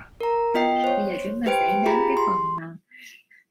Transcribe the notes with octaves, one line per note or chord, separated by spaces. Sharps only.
A#4 A#5
B3 F4 D#5 G5 C7
C5 C#5
G4 B4 C5 G5 D7
F4 G4 G#4 A#5 B5
C6